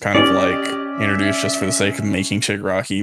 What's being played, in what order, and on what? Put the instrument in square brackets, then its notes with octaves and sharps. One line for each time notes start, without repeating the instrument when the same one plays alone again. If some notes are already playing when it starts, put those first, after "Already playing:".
[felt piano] C#4 [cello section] G4 D#5 [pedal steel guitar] D5
[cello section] E5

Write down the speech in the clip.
kind of like introduced just for the sake of making Shigaraki